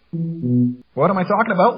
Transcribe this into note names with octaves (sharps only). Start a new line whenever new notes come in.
E3
B2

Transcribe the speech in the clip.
What am I talking about?